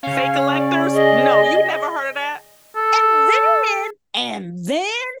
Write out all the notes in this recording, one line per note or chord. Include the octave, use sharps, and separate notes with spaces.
C#3 C#4 F5
D5
G#4 D#5
A4